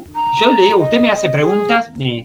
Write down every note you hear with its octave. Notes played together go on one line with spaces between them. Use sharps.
A#5
D#5
D#5
G#4